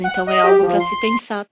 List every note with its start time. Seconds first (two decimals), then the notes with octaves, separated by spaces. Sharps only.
0.04 F#5
0.27 D#5
0.44 G4
0.62 F3
0.80 C6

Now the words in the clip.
Então é algo para se pensar.